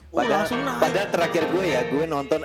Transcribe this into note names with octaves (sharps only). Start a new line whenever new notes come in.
D#4 E4 A#4 D5
E3 A3 A#3 G4 C5 C#5
B2 F3 E4 A#4 C5
G3 A#3 G#4 F5 A#5
D#3 F3 G#3 A3 C4
D#3 F3 A4 G5 A#5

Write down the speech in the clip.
Padahal, langsung naik. padahal terakhir gue ya, gue nonton